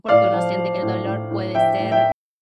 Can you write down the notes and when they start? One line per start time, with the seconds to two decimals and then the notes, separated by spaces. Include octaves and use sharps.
0.08 A2 D5 F5
0.33 F3
0.58 F3
0.82 A2
1.06 A2
1.31 A2
1.54 F3 E5 G5
1.79 A2
1.91 E5 G5